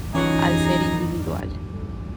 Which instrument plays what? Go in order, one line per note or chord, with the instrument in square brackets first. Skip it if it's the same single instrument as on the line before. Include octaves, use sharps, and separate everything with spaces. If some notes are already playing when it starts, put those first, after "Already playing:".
[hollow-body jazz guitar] E3 C#5 F#5 [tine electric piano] C#4 F4 [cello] D#4 [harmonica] G#4 A#5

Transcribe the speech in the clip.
al ser individual,